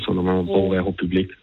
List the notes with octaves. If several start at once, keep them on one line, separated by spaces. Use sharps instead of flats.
G3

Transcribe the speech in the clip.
sont normalement pas ouverts au public.